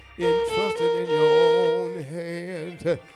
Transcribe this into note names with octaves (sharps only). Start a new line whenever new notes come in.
A#4
A4
A#4
A#4